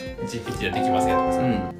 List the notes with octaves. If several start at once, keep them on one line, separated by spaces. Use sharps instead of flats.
A#4
G4
C4 F#4
A4
C5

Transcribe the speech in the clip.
GPT ではできませんとかさ、うん。